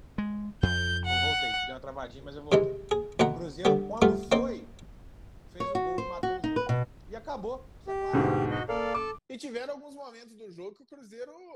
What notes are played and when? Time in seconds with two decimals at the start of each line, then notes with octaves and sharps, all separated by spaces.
0.18 G#3
0.63 F2 G6
1.05 F#5
2.52 C3 E3 G#3 D#4
2.91 G#4
3.20 D2 B2 F#5 A#5
3.65 D3 G3 B3
4.02 G3 A3 B3 F4
4.32 A#3 C4 D#4 C5
5.60 C#5
5.75 F#4
5.98 C5
6.23 F#4
6.44 D#4
6.56 B4
6.69 B2
7.87 G4
8.13 D2 G#2 B2
8.51 F#4 D#5
8.69 A#3 A4 D5 F5
8.94 A4 A5 D6